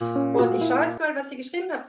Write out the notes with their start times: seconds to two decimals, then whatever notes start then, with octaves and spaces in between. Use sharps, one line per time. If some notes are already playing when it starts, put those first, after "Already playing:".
Already playing: A#2
0.16 C#4
0.34 G#4
0.39 A#2 F#4
0.61 E4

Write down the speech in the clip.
Und ich schaue jetzt mal, was ihr geschrieben habt.